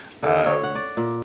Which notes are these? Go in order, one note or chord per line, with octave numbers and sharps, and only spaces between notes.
D3
C#5
F#5
D5
A#2